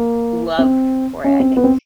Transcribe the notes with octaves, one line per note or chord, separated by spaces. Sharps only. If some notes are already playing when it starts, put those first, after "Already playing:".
Already playing: A#3
C4
C#4
C4
B3
C4